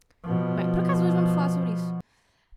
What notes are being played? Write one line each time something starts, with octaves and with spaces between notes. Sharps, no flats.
B2 F3